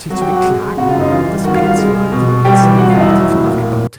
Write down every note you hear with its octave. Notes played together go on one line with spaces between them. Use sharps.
F#3 F#4 F#5
G4 G5
F#3
F#4 F#5
G#3
G#3
C#3 F#4 F#5
F4 F5
F#2 D#4 D#5
E3 F4 F5
G3
D#3 F#4 F#5
F4 F5
G3
F4 F5
G#3
G#3
B2
B2
G3 G4 G5
E3
G3 F#4 F#5
F4 F5
E2 D#5
E4 E5
F#3
A2
A#2
A#2